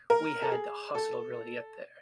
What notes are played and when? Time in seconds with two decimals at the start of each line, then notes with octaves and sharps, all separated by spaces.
0.10 A#4
0.42 A4
0.52 G#4
0.95 A4